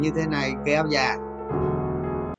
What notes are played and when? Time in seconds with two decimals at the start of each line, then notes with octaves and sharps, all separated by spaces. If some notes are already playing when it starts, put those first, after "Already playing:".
Already playing: C#2 C#3 G#3 F#4
0.41 G#4
0.59 B4
0.77 A4
0.95 A4
1.39 A4
1.49 E1 D2 D3 F#3 G#4
2.04 G#4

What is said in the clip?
như thế này kéo dài.